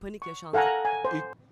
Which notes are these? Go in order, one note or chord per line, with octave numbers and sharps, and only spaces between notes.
C#6
A4 F5 F#5 G#5 A#5
A#5
G#5
C5